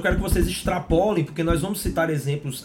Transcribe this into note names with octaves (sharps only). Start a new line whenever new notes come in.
B3
C4
B3
C4
C4
C#4
C#4
C#4